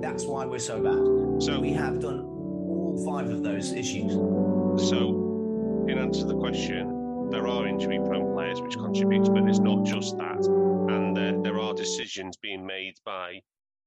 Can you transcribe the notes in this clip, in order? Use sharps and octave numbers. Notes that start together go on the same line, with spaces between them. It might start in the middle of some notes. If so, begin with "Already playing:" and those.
Already playing: E2 B2 F#3 A4
D2 C3 E3 G4
F#4
F#4
E4
F#2 D3 F#3
D4
C4
G2 F#3 A3
B3
A3
D2 C3 E3 G3
B3
E2 C3 G3 B3
A2 G3
D4
F#4
G2 F#3 G4
A4
A4